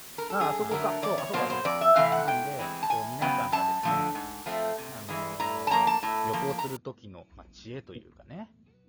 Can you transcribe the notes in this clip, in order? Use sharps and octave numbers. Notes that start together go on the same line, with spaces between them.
A#4
A4
F#2 G#4
D3 F#3 A3 A#4
E2 D5
C#5
B2 F#3 A#3 C5
C5
F2 D5
E5
C3 E3 A3 C4 F5
F#5
G#2 G5
E3 G#3 C4
A5
E2 G#5
C#3 F#3 B3 G5
F#2 A5
D3 F3 A3
G#2
F3 A3 C4
C3
E3 G#3
A2 A#5
A5
F3 A#3 A#5
A5
A2
F3 A#3
A#5